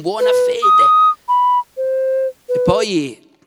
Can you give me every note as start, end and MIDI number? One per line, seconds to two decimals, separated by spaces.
0.20 0.52 71
0.63 1.10 87
1.29 1.59 83
1.77 2.27 72
2.49 2.81 71